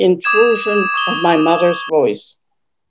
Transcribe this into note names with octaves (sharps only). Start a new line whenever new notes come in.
D6 D#6 G#6 E7
C#6 D#6 G7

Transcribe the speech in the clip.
intrusion of my mother's voice.